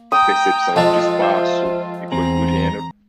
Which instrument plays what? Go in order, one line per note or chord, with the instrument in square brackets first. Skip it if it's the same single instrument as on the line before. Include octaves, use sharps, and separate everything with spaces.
[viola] G5 A#5 [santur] D#6
[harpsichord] F2 F3 G#3 [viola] F4 [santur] A5
[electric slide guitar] C5 E5
[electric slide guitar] E2 C4 G#4 [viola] A#5